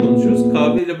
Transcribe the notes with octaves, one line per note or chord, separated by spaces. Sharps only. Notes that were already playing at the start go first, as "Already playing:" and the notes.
Already playing: A#2 G#3 B3
G#3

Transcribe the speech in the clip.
konuşuyoruz? Kahveyle